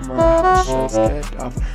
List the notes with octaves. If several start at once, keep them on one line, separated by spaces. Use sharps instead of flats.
E4
F#4
C3
A2